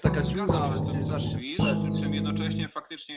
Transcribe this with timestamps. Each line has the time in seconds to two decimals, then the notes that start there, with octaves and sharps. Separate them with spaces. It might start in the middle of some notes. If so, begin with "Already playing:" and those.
0.05 C#2 E3 F#3
0.48 D1 G1 G2 D#3
1.58 G#1 D#3 E3 G#3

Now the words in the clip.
taka dziura, gdzie tym, co dasz się mówisz, przy czym jednocześnie faktycznie